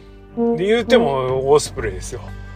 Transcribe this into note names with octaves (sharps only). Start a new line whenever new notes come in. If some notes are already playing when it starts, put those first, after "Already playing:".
A#3
A#3